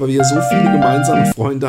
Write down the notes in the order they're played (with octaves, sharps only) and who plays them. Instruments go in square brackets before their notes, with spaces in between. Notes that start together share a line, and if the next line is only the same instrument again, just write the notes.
[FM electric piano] C3 [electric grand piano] F5
[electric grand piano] D5
[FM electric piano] D#3 G3 A#3
[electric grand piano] G5
[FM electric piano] C3 [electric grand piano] F5
[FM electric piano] D#3 G3 A#3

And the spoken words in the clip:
weil wir ja so viele gemeinsame Freunde